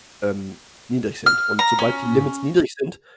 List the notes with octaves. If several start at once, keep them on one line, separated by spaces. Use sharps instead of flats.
F6
A#5
C#4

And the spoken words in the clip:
ähm, niedrig sind. Und sobald die Limits mhm. niedrig sind,